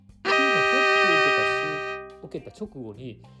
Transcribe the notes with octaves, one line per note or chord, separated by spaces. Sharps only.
G4 D#5